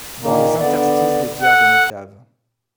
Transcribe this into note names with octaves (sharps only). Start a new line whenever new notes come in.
A#2 D#3 A#3
D3 B3 D5
A4 F#5